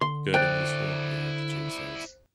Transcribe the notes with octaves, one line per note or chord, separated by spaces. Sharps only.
D3 C6
E4 C5 D5 G5 F#6 A6